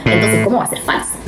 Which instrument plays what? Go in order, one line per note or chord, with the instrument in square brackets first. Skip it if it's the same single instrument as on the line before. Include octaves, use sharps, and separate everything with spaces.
[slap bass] A2